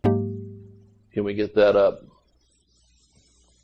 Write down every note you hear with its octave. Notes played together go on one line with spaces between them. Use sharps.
G#2 F#3 G#3 A#3 G4